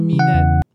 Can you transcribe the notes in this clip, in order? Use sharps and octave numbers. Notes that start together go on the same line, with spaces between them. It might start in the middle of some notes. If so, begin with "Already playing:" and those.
Already playing: E3
C#3
F#5
E2